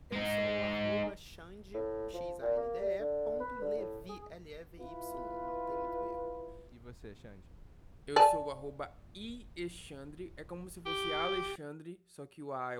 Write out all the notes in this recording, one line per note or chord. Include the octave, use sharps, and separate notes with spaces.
G#3 D#4
A2
F3
A#2
A#3
G3
D3
B4
D3
A2
G#4
E4 F4 B4
D5 G#5 A5
G4